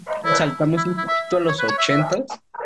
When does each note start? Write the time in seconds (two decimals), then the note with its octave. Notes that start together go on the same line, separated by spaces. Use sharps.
0.25 E4
0.77 E4
0.98 E4
1.08 E5
1.48 C#5
1.59 B4
1.69 C#5
1.78 E5
1.90 E5